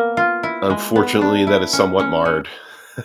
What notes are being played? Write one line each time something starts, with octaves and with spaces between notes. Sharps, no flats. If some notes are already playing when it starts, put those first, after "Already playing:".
Already playing: A#3 B3
F4
E4
G#3
B3
D4
E4
C#4
C#4
C#4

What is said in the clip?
Unfortunately, that is somewhat marred